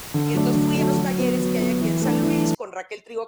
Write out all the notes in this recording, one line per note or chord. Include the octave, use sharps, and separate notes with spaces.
D3
F#3 A3 D4
D3
F#3 A3 D4
F#3
B3 F#4
F#3
B3 F#4
E3
A3 D4
E3